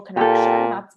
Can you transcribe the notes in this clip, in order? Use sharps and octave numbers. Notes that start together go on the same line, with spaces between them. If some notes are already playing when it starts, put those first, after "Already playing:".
A#2 G4 A4